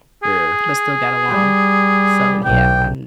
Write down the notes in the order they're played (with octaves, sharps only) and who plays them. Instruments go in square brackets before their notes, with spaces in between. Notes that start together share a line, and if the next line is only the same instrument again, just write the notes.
[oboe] G#4
[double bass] G3
[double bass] B1 [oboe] G5